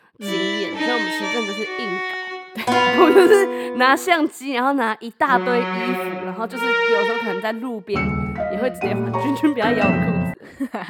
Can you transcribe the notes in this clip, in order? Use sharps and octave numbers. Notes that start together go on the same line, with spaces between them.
E4 D5
D#4 A4
D5
F#4
B3 F4
F#3
A#4
D#1 C#2 E6 C#7
D#5 F5 B6
A#2 G3 A3 F#5 D#7
C#5 A#5 C#6
G#1 B3 E5 E6 G6 A#6
F#1 F2 B2 C#5 B6 E7